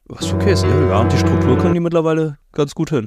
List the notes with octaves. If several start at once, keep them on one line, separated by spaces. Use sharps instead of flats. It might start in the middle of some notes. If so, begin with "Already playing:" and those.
F#2 E3
F#3
E3
E3
D3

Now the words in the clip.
Was okay ist. Ja, Ja. Die Struktur kriegen die mittlerweile ganz gut hin.